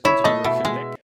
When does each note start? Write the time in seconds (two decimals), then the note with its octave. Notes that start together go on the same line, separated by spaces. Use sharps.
0.05 E4 C#5
0.24 A3 D#5
0.44 B2 E5
0.65 G#3